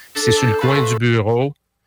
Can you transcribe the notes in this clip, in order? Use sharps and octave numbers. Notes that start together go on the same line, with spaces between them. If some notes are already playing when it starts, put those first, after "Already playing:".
D4 A4
A4 C5
A3 C4 F4 A4 B4
C5
B4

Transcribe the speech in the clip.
c'est sur le coin du bureau.